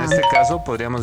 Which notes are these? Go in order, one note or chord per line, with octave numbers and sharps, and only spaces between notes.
C#5
A#5
F5